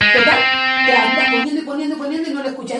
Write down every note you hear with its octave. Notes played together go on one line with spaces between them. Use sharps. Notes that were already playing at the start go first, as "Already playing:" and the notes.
G#3
A#3
C4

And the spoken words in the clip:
Total, que andas poniendo y poniendo y poniendo y no lo escuchas.